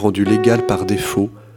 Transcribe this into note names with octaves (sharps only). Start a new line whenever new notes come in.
F#4